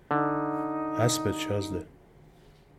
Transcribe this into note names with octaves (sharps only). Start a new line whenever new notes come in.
D3 D#4